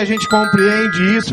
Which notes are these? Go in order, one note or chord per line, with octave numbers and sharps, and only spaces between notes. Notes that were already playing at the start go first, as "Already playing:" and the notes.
Already playing: B6
D#6
F6
G6
G#6
B6